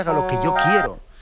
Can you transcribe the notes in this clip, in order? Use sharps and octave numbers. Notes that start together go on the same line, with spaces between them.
F#3
D#5 F5 G5